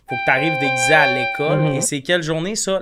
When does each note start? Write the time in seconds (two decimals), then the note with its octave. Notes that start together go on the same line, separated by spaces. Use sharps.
0.08 G5
0.37 C5
0.64 C5
0.93 C#5
1.50 C5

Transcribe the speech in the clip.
Faut que t'arrives déguisé à l'école. Mhm. Et c'est quelle journée, ça?